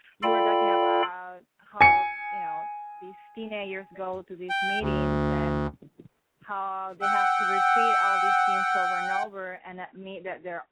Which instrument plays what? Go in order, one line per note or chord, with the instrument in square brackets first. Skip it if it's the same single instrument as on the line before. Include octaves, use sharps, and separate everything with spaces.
[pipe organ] F4 A4 D5 F5 G5 B5
[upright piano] G#5 C#7
[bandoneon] G5
D2
[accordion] F#5 G5 [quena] E6